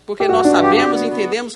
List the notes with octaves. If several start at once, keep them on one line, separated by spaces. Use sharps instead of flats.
G4
G2 F#4
G2 D4
G4
G4
B3
B3